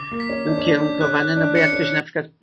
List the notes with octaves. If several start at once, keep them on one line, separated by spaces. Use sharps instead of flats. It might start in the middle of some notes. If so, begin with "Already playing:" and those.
Already playing: D6
A#3
B6
C#4
D4 G6
C#4
D4
G6
C#4 F#6
C#4
F#6
D4
C#4 C#7
C#4
F#6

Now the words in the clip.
ukierunkowane, no bo jak ktoś na przykład